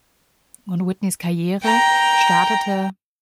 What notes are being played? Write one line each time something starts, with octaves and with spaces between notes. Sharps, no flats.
G5 A#5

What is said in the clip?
Und Whitneys Karriere startete